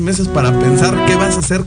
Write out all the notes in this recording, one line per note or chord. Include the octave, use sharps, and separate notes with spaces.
F#3 B3 F#4
E4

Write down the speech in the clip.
meses para pensar qué vas a hacer